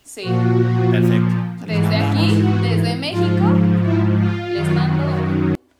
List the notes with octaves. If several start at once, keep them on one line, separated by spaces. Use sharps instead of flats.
A#2 F3 F#4
G#2 E3
F#4
G#2 F3 F4
E4
F4
F#2 D#3 F#3